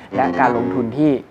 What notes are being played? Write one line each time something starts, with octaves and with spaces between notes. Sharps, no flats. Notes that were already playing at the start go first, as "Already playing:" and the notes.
G2
F2
F2
C#3
F#2